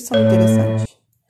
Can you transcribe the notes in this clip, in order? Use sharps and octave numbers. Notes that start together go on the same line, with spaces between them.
A2 C#5